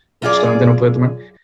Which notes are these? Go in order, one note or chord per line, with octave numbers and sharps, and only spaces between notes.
F#2 F4 G#4 D5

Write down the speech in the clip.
y pues solamente no pude tomar.